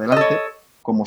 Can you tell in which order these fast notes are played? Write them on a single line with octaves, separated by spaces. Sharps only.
D#5 A4 C#5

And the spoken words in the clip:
delante, como